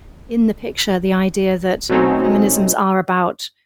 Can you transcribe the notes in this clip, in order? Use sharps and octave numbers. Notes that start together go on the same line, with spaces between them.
B2 F#3 A3 C4 C#4 D#4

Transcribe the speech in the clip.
in the picture the idea that feminisms are about